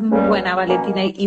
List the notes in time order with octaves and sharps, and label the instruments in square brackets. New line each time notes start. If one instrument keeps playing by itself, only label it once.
[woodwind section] C#2 C#3 G3 A#3 C#4
B2 A#3 C#4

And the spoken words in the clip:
muy buena, Valentina, y